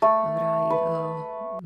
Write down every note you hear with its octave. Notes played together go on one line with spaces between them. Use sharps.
A3
B4